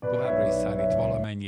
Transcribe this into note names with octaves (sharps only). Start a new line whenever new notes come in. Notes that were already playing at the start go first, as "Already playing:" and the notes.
B2 B4 D5
B1 C#5 E5
B1 B4 D5
B1 C#5 E5
C#5 E5
C#2